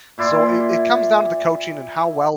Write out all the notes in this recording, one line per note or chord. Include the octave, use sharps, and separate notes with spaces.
A#2 E4 D5 C6